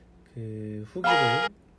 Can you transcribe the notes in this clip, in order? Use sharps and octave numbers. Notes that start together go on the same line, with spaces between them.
G#4 A#4 F5 B5 F6